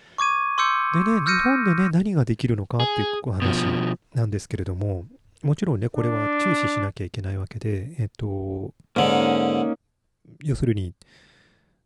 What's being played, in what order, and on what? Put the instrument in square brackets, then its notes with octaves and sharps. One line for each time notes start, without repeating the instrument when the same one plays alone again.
[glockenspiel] C#6 D6 G#6 D#7
C6 D6 E6 G6 C#7
E6 F6 G6 A#6 C#7 D#7
[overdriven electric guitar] G#4
B2 F3
[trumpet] D4
[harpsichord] G#2 D3 [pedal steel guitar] A#3 C#4 D#4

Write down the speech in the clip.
でね、日本でね、何ができるのかっていう話なんですけれども、もちろんね、これは注視しなきゃいけないわけで、えっと、要するに、